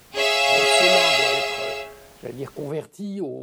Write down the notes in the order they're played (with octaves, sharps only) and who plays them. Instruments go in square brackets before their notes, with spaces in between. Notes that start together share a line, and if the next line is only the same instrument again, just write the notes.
[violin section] G#4 C#5 E5 F5 E6